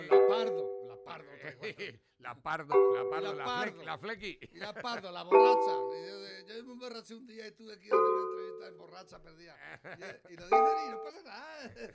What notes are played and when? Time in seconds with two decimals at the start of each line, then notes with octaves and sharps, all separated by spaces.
0.11 G4 B4 D#5 F#5
2.72 G4 B4 F#5 B5
5.31 E4 G4 B4 E5 A5
7.91 F#4 A4 C5
10.52 A4 E5 G5